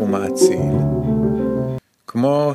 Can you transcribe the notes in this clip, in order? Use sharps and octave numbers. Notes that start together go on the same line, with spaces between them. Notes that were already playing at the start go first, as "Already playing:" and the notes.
Already playing: B3
G3
C4
F#3
D2
D2
C3
A3
G3
C4
C3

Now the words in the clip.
ומאציל, כמו